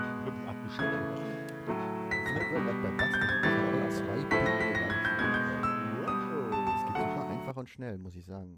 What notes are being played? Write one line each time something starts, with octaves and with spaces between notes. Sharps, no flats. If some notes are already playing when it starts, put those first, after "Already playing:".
Already playing: B2 G#3 F#6
C#3 E3 A3 G#6
A2 F#3 A3
B6
A#6
B6
B2 G3
A6
G6
A6
G#6
A2 E3 G3 A6
A2 F3 A3 B6
A#6
B6
A#6
G#6
G6
B2 G#3 G#6
G6
E6
B2 G3 D#6
A5
A5
D3 F#3 A3 F#5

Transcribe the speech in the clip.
dem Akkuschrauber. Wo wir gerade beim Basteln sind. Ich habe heute zwei Billy-Regale zusammengebaut. Wow. Das geht super einfach und schnell, muss ich sagen.